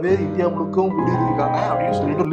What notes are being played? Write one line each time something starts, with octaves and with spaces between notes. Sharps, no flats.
G2 D#3 G3
B5
B2 G#3 C4 D#4 G#5 C6
G5 B5
G5 B5
D#5 G5
D5 F5
C5 D#5
G2 D#3 G3 G#4 C5
F4 G#4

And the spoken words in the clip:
பேர் இந்தியா முழுக்கவும் ஊடுருவிருக்காங்க அப்படின்னு சொல்லிட்டு ஒரு